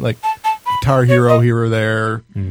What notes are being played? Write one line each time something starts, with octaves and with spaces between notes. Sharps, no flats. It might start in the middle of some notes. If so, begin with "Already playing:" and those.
A5
A5
B5
C#5
D#5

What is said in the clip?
Like Guitar Hero here or there,